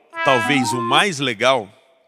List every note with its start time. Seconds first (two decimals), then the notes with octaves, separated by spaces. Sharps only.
0.16 E4
0.44 B3
0.54 C4
0.63 D#4
0.72 F4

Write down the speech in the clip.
talvez o mais legal,